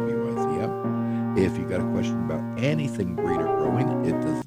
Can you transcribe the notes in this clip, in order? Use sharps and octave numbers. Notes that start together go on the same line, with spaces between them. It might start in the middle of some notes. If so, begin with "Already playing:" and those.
Already playing: A#2 A#4
G4
A#2
A#2
A#2
G#4
G4
E4
G4
B2 D#4
C#4
D#4